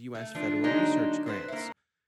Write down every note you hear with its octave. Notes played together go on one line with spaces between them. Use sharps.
A3
E3 F3 D4
D3 F#3 G#3 A#3 D4 D#4
C4 B4 C5
A#3 E4